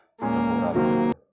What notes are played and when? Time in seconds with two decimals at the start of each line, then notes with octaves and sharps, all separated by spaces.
0.22 A#2 G#3 A#3 C#4 G#4
0.74 C3 D#3 F#3 A#3 C4 F#4